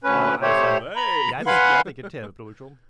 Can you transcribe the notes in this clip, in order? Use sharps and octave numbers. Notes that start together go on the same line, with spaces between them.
D2 C#4 B4
A3 G4 C5 C#5
A#5 B5
B4 F5 F#5 G#5 B5 C6